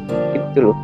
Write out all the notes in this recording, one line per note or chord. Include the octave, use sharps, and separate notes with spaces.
F3 A#3 D4